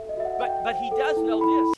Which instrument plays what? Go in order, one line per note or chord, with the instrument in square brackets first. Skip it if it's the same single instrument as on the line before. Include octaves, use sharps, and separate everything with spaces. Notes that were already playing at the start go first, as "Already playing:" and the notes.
Already playing: [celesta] F#4 A4 E5
D#5
F#4 E5
F#5
F#4 G5
C5
A4
E4
E4 B5